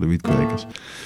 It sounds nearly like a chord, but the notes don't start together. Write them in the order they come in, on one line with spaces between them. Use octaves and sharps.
A#3 A2 A3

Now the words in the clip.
de wietkweekers.